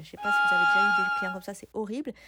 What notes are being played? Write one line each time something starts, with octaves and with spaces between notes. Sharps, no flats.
G#5 F6